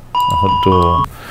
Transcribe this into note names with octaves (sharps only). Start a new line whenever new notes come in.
B5
B5
C#6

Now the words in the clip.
Готово.